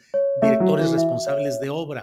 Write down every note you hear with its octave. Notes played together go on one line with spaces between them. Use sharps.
C#5
A3 E5
F#3
F#4
E3
E5
C#5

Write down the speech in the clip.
directores responsables de obra.